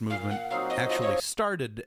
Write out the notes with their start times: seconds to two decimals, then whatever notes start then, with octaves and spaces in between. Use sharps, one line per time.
0.10 A#2 F5
0.31 F#5
0.50 F#3 C4 D#4 F5
0.70 D#5
0.89 F3 D#5
1.02 C#5